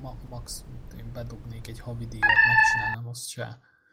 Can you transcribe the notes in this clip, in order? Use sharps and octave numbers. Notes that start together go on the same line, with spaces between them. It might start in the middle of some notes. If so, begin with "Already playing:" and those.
G#5
A#5
A5